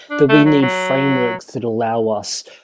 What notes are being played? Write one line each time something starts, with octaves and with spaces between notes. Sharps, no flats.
D4
A3
F#3
F#3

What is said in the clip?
that we need frameworks that allow us